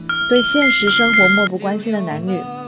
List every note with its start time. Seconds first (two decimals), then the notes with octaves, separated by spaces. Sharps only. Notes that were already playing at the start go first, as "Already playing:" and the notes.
0.09 F6
0.36 G7
0.62 C7
0.88 F6
1.14 C7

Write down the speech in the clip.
对现实生活漠不关心的男女，